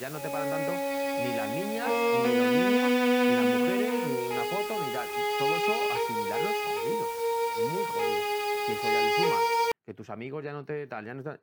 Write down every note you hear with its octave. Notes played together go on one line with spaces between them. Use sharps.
C#4
A#3
B3
A#4
G#4
G#4
G#4
A#4
G#4
A#4
A#4
G#4
G#4
A#4